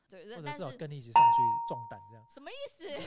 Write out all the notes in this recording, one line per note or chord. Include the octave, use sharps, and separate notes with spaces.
A#5